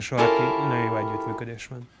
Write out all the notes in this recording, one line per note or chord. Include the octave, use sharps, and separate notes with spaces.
C#4 E4 F4 G4 A4 A#4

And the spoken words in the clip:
sort, így nagyon jó együttműködés van.